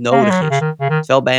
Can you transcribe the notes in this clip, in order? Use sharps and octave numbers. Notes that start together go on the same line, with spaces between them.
A#3
G#3
F#3
D#3
C#3
D#3
C#3
D#3